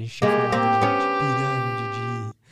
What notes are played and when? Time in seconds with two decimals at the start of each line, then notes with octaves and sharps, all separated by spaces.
0.22 G#3 A#3 G4
0.52 A#3 C4
0.81 B3 C#4